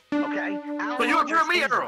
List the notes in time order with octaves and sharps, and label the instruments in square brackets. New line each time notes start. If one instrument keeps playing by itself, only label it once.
[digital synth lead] D4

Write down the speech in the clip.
okay? Aaron So you agree with me, Rodgers is Earl?